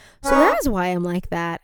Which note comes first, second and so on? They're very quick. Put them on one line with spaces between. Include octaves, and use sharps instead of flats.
C#4 B4 C#5 D#4